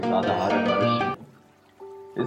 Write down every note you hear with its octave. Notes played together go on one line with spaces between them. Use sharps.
A#3
G#2 F3
G3 A#3 D#4
B3 D5
A#2 D5
F#2 G4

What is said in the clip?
साधारण मनुष्य नहीं।